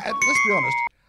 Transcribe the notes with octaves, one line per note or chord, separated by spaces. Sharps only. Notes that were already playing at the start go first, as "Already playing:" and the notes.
C#6
C6 C#7
C#6 C7
C6
A#5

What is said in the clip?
And let's be honest,